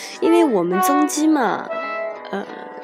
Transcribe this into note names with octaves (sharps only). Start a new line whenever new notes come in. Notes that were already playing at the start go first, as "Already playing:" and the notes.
A4
F#4
E5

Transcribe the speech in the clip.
因为我们增肌嘛，呃，